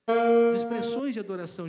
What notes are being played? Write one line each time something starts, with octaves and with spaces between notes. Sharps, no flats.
A#3
A#3